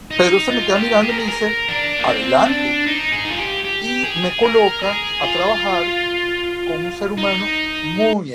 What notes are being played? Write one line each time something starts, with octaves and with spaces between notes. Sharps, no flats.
D#4
F4
G4
G#4
A#4
G#4
A#4
D4
A#3
C4
D4
D#4
G#4
D#4
F4
G4
G4
G#4
A#4
G#4
F4
D#4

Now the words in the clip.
Pedro se me queda mirando y me dice, adelante. Y me coloca a trabajar con un ser humano muy